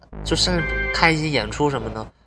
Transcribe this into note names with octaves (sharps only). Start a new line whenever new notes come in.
G#1
G4 C5